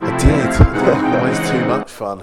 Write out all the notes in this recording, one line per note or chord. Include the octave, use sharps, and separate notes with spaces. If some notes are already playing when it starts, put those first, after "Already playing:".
Already playing: C3 F3 A3 C4 E4
F5
C#3 E3 G#3 C4 D#4 F#5
G5
F#5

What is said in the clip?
I did, I did. Almost too much fun.